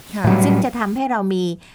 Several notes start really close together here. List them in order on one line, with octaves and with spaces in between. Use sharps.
A2 F#3 G3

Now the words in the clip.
ค่ะซึ่งจะทำให้เรามี